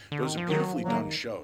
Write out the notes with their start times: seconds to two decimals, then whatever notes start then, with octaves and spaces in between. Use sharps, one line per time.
0.12 D3
0.25 D#3
0.37 F3
0.49 D#3 F#3
0.74 F3
0.84 D3 F#3 A#3
0.95 D#3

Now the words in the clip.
But it was a beautifully done show.